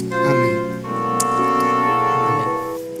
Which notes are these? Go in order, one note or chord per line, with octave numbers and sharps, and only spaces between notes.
F4 C5
D3 A#3 C#4 F#4 G4 A4